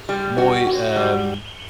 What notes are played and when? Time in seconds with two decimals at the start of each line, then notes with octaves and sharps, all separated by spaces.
0.09 G3
0.38 F#4
0.67 F#4
0.96 G3